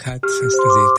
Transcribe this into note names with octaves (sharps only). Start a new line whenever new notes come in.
G4 F6
C5
C6
D6